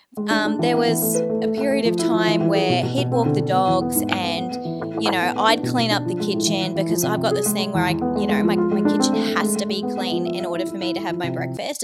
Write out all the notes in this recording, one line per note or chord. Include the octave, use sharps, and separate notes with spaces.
G#3
D4
D4
E3
B3
E3
A3
B4
A3
A3
A3
A3
F3
E4
F3
E3
E3
G#4
B2
B2
B2
C4
D3
D3
B3
E2
B3
G#2
G#2
B3
B3
B3
E3
A2
A2
A2
B3
B3
D4
B2
B2
D4
F3
G#3
A2
E3
E3
E3
F3
C3
C3
G#4
G#3
G#3
E2
E2
B3
G#3
G#3
F3
F4
G#3
D4
C4
A3
A3
G#3
G#3
G#3
B3
B3
F3
E5
E5
E4
E4
E4
E4
F3
C3
C3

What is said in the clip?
um, there was a period of time where he'd walk the dogs and you know i'd clean up the kitchen because i've got this thing where i you know my, my kitchen has to be clean in order for me to have my breakfast.